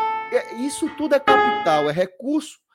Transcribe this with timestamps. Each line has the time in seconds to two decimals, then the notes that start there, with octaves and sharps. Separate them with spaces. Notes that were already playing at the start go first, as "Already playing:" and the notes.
Already playing: A4
1.28 G#4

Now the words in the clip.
É, isso tudo é capital, é recurso